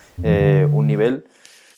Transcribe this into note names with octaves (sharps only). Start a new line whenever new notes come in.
F2
E3
F#2
D3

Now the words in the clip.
eh, un nivel.